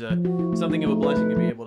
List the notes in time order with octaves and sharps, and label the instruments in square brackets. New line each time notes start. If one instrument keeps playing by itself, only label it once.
[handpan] F3
F#4
E4
A3
D#4
A3
B4
A3
F3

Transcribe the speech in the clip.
a, something of a blessing to be able